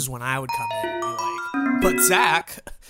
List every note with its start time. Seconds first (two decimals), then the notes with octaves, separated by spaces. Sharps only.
0.49 A#5
0.71 E5
0.84 F4
1.02 D6
1.19 B5
1.38 F6
1.54 C#4
1.66 B3
1.82 F#4
1.98 F6
2.17 G#5